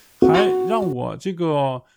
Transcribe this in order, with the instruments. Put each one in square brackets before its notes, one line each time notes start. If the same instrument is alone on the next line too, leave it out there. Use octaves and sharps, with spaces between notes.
[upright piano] F#4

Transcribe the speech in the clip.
还让我这个。